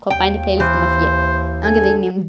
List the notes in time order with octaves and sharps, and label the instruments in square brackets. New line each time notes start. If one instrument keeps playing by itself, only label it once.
[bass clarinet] D#2 [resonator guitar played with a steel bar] G5
[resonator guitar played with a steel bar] E3 [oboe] C5
[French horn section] D3 G#4 A4 [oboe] G#5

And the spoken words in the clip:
kommt meine Playlist Nummer 4. Danke wegen dem